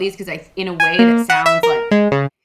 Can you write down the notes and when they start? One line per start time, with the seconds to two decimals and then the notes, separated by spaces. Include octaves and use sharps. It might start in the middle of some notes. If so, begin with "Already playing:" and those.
0.80 G#5
0.99 A#3
1.30 F#5
1.46 E5
1.63 A#4
1.91 G#3
2.12 C#3